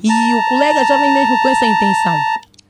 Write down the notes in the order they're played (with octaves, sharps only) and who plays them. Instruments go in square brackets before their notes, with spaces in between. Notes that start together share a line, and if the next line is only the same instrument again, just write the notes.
[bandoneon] A5 A#5